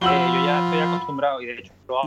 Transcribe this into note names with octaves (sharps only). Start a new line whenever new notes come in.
F3 F#4 C5 F#5 B5 E6 F#7 G7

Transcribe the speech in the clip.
Eh, yo ya estoy acostumbrado y de hecho lo hago.